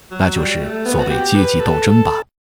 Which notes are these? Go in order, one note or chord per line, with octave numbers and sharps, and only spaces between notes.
F#3
G3
A3
B3
F#4
G4
B4
A4
A4